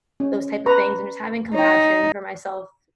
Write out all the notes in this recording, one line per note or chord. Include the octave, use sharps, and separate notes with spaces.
C#4
B4 A#5 C#6
D#4 C#5 G5